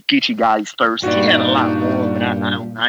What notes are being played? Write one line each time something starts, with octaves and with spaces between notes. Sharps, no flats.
G2 A#2 D#4 F#4 D5